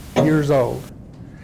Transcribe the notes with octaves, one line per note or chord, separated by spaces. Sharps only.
B1 E2 D#3 C#5 D#5 F5